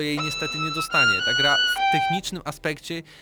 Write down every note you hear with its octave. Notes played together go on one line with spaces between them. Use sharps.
E6
F6
F#6
G5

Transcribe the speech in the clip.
jej niestety nie dostanie. Ta gra w technicznym aspekcie